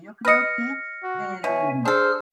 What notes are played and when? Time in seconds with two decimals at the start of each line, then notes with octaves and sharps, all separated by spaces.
0.25 B4 D#5 F6 A#6 C#7
1.03 F#4
1.44 B2 C#5 E5 G#5
1.85 D4 G#4 A4 C5 F6